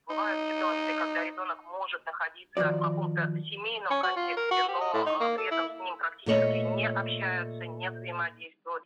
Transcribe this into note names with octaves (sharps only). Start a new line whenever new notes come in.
D#4
D#3 F3 F#3 F#4 D5
C#4
F#4
F4
A#4
F#4
G4
D#5
A2
D#4
A#3
A4
E4
A#2 A3 C#5 D#5